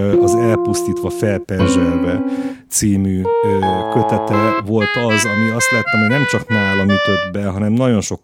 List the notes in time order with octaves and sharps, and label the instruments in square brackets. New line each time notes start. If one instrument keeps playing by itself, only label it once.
[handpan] F4
[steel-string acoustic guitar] C4 C#4 B4
[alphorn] A#4
[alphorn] A2 [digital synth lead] G#5
[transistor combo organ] E4 C5
[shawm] G#4
E4
C5
C5
F5
B4
B4
D5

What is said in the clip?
az Elpusztítva, felperzselve című kötete volt az, ami azt láttam, hogy nem csak nálam ütött be, hanem nagyon sok